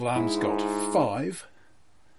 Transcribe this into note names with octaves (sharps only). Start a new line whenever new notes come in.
G#2 E4